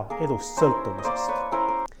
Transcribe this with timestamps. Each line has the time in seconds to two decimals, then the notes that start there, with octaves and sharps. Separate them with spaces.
0.10 A#3 G#4 A#4
0.57 C#4 E4 A#4 C5
0.98 D#5
1.04 A#3 C5 D5
1.28 B4 C#5
1.51 C#4 E4 A#4 C5
1.68 A#4